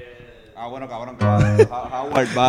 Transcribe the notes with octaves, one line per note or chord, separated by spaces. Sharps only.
G#2